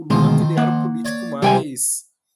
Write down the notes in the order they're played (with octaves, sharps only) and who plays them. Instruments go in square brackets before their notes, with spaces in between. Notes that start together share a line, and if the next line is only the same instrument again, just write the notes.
[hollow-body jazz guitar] D2 B2 G#3 [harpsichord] D#3 F3 C4
[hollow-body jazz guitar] A#3 F#5
[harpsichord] C#5 D5
[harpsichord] C3 G#3 A#3 [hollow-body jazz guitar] G3 G5 G#5